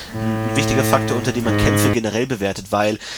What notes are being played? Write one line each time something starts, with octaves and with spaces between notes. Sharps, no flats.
A2
G#2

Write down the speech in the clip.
ein, ein wichtiger Faktor, unter dem man Kämpfe generell bewertet, weil,